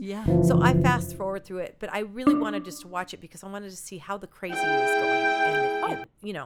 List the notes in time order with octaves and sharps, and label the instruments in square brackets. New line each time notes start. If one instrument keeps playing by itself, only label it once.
[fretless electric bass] F#1 E3 F3
[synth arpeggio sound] D4
[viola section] E4 G#4 G5